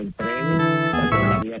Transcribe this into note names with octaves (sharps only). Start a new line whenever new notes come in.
E4
E3
D3 A4
D#2 B3 G#4
C2 A2 G3 E5 C#6 E6